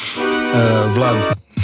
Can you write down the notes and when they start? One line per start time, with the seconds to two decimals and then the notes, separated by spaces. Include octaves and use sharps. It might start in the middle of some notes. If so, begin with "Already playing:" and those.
0.16 B3 D#4 F#4 G4 B4 F#5
0.58 G4 B4
0.98 C#4 D#4 E4 F#4 A4 D5